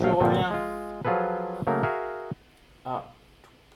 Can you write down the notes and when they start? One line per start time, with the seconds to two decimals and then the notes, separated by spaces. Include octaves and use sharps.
0.01 A#1 F#3 A3 F5
0.20 G2 A#2 D3 F3 C4
0.51 G#3 F4
1.05 F3 F#3 F4 G#4 A4 B4
1.67 C#3 F#3 A3 A#3 A#4
1.83 F#4 G#4 A#4 E5 F5